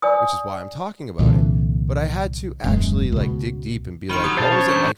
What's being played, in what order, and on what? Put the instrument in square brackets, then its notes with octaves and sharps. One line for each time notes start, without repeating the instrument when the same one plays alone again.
[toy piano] D5 G#5 D#6
[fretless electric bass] C2 A#2 D3 E3
D#1 F#2 G#3
C#2 B2
[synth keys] G1 C6 [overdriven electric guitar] D#3 [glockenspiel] B5 F6 D7
[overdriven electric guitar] F#3 [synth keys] G4 [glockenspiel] D#6
[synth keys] B2 C#7 [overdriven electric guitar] F4 [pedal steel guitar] C5 A5
[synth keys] C#4 D4 G#4 [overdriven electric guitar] C#5
[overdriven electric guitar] E2 G2 [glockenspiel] C#6 G6 C#7